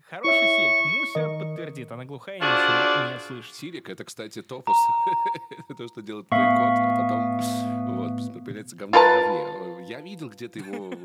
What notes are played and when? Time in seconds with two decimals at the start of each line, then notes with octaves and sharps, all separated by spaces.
0.24 E4 C#5 E5 C#6
1.15 D#3 A#4 D#5
2.41 D4 F4 F#4 G#4 C5 D5
4.67 A#5
6.32 A2 B3 E5 F5 C#6
8.93 F4 A#4 B4 A5